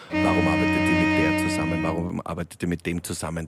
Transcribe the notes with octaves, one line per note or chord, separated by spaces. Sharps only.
F#2 D#4